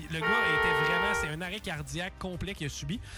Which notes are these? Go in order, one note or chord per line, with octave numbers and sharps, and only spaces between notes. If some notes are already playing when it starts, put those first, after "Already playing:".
A3 G4 A4 A#4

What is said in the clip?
Le gars était vraiment, c'est un arrêt cardiaque complet qu'il a subi.